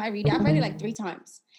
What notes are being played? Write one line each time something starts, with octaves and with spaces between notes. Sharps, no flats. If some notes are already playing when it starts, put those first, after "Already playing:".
D3
E4
G#3
D#3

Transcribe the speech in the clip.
I read it, I've read it like three times.